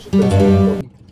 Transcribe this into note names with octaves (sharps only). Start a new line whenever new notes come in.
G3
B2
G2
G3